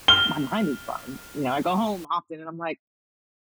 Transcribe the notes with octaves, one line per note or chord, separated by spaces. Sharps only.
F6 G7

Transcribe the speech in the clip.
my mind is blown. You know, I go home often and I'm like,